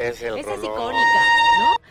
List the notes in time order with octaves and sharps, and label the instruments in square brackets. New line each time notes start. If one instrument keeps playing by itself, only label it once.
[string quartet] A#5